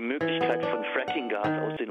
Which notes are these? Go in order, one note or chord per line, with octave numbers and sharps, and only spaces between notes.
E3
B3
D4
F#5
D#3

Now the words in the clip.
Möglichkeit von Frackinggas aus den